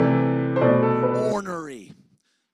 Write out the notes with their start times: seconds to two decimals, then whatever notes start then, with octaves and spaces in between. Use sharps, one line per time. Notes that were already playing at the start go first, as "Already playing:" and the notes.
Already playing: C3 E3 A3 D5
0.56 C5
0.61 B2 A3 D5
0.83 A4
1.03 B4